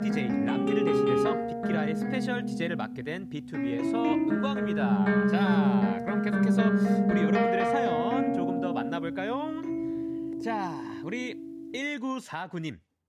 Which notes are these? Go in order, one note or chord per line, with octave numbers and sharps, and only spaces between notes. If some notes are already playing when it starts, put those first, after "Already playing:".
Already playing: G#3 A#3
B3
C#4
G4
G#4
G#4
G#4
A#3
G#3
B3
C#4
E4
D#4
G#3
G#3
G3
G#3
G3
A#3
G#3
G3
G#3
A#3
G#3
A#3
A#3
B3
C#4
E4